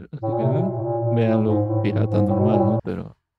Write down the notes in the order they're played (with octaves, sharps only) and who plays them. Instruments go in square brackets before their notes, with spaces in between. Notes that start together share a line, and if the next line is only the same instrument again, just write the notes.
[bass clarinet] A2
A#2
C3
B2
A2
A#2
A#2
A2
G#2
A2
G#2
G#2
A2
B2
A#2
A2